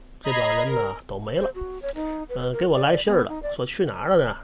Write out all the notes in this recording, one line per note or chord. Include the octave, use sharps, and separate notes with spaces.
D#5 A#5 B5 G#6 C7
A#4
C5
F#4
C#5
D#4
B4
A#4
D5
B3
D#4
D5